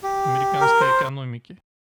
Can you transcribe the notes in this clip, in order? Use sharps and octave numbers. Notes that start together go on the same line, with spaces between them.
G4
A#4
C5